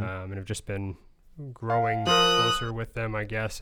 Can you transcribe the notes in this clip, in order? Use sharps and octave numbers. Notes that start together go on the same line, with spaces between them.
F5
F3 F4 A#4 D#6 F#6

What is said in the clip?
um, and have just been growing closer with them, I guess.